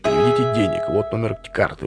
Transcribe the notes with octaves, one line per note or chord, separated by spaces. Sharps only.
G#4 E5